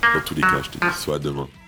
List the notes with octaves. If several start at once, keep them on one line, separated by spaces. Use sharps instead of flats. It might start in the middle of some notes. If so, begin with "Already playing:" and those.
A#3
F#3
F3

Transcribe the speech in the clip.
Dans tous les cas, je te dis soit à demain,